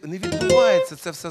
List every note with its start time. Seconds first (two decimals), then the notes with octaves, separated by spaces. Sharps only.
0.23 F4
0.32 D#4
0.41 F#4
0.49 C5